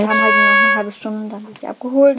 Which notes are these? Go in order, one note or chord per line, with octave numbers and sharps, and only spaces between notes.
C#5